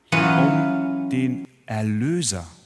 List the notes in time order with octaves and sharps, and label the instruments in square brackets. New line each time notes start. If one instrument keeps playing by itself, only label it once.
[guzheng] E3 F#3 B3 C#4 F4 B4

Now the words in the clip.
um den Erlöser